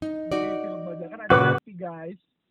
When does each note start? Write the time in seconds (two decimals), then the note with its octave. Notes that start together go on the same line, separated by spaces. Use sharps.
0.02 D#4
0.32 D#4 F#4 D5
1.30 A#2 C#3 F#4 B4 D6